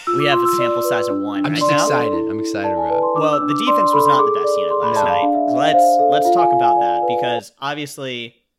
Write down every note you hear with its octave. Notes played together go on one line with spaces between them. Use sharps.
F4 E6
D6
F4 C6
E6
D5
B4
D4
D4
D5 C6
A4
E4
E4
D5 A5
G#5
B4 A5
C6
D4 D6
E6
D4
D6
D5 C6
C6
A4 B5
C6
G#4 D6
D5
G#4 C6
B5
D5 A5
F5
D4 F5
E5
D4 E5
F5
C5 F5
A4 F5
F4 F5
G#5
F4 F5
G#5
D5
B4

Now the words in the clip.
We have a sample size of one. I'm right just now. excited. I'm excited, Rob. Well, the defense was not the best unit last No. night. So let's let's talk about that because obviously